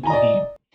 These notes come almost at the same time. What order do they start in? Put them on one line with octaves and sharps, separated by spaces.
G#5 A#5 D#5 D5